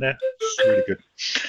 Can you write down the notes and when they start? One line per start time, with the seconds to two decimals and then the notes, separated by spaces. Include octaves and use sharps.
0.21 C5
0.40 A4
0.58 C5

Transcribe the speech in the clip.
There, it's really good.